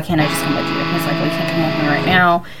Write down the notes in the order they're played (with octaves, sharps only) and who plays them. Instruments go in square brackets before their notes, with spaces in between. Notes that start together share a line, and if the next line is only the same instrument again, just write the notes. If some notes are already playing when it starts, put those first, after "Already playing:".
[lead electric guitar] C#3 E3